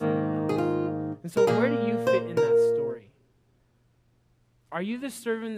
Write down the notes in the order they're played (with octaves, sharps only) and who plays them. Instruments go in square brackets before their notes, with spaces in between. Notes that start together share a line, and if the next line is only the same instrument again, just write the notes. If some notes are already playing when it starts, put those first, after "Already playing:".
Already playing: [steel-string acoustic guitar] G#2 D#3 A#3
G#4
F4
A#4
A#2 A#3 G#4
C5
A#4